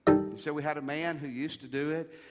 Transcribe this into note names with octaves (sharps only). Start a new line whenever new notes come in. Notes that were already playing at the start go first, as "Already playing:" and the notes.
D#3 G3 D#4 A4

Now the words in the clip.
He said, We had a man who used to do it.